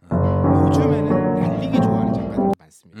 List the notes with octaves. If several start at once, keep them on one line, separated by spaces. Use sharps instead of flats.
F#1
F#2 D#3 F#3
D3
F#3 A#3
A1
A2 F#3 C4
C2
G3 C4 G4